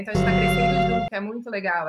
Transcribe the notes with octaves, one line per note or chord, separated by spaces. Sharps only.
G1 F#3 F5